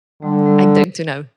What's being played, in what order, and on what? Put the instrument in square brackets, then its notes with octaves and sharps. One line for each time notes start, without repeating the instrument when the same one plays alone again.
[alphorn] D3 [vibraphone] G3
[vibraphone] G3